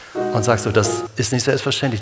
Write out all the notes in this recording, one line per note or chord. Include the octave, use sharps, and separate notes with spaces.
B2 G#3 D#4 F#4
A#4
B2 F#3 F4 G#4